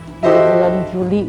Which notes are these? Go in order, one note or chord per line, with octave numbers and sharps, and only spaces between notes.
F#4 G4 A4 C5 D#5 E5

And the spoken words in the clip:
di bulan Juli